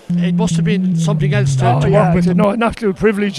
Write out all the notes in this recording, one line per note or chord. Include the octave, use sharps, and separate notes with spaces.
F3
E3
F#3
E3
D#3
D3
C3
C#3
C3
B2
D3
D#3
E3
F3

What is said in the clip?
It must have been something else to, oh, to yeah, work with. it's a-. No, an absolute privilege.